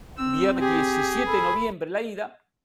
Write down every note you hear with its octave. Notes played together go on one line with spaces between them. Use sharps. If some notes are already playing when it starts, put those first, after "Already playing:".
C4 E6
G4 G#4
A4 B5